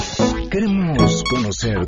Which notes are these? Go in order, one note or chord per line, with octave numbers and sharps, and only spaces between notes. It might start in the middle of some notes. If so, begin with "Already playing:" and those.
Already playing: G#5
A2 E3 B3
A2 E3 G#3 B3 C#6
C#6